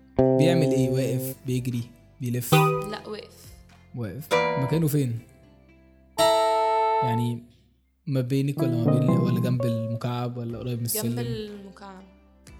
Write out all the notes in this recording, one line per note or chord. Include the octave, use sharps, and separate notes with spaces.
C3
D#3 G4 B4 D#6
E2 A#3 B4 D5
E4 A4 A#5
D#3 E4
D3 A#3 C4 D#5
C3 E3 F#3 G3 C6
C#5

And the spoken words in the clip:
بيعمل إيه؟ واقف؟ بيجري؟ بيلف؟ لا وقف واقف. مكانه فين؟ يعني ما بينك ولا ما بين ولا جنب المكعب ولا قريب من جنب السلم؟ المكعب.